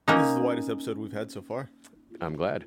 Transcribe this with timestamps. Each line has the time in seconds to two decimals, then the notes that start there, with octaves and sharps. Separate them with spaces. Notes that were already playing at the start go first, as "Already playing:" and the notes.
0.08 A#3 C#4 D#4